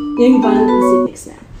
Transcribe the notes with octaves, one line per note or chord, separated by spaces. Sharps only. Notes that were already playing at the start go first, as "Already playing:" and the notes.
Already playing: D4
B3
A5
B3 G4 G5
A4 A5
F#4 B4 B5
C#5 C#6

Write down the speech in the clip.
irgendwann passiert nichts mehr.